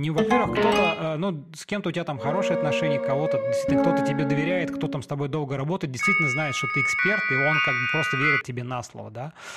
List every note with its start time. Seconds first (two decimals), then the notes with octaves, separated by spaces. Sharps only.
0.18 A3
0.31 B3 G#5 C6
0.45 B1 A#2
0.57 C3 G#3
0.72 G#4 C#6 D#6
2.20 A#3 C#5
3.68 A3 C#4
5.99 D#6 G#6 C#7
6.70 C#7
6.99 C#6 F#6 A#6 B6 D7
7.51 C#6 D#6 G6 D#7 F7
8.22 E6 F#6 B6 C7 D7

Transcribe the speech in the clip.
Не, во-первых, кто-то, э, ну, с кем-то у тебя там хорошие отношения, кого-то, действительно, кто-то тебе доверяет, кто там с тобой долго работает, действительно знает, что ты эксперт, и он как бы просто верит тебе на слово, да.